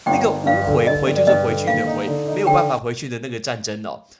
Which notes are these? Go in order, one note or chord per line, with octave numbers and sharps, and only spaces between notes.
G1 G5
G1
G2 F5
D3
D3 D#5
G2
D5
G2 D#5
D3
D#2 F5
D#4
D3
D#4
D3 G5